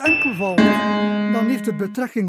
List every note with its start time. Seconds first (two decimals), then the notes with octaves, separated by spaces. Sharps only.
0.06 E7
0.58 G#3